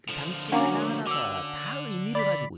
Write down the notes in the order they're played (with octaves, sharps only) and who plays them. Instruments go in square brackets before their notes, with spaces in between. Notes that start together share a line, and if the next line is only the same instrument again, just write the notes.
[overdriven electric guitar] D3 F3
[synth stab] A#3 C#4 F#4 [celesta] D4 A#5 D6
[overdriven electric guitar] D3 [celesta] D6 E6
[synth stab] D5 [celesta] B5 B6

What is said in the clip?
그 장치 하나 하나가 다 의미를 가지고